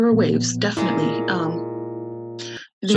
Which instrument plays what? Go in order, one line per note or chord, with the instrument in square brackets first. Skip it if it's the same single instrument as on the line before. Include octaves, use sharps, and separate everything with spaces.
[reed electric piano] A#2 F3 B3
[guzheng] A#2 G#3 [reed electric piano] E4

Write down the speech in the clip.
were waves definitely um there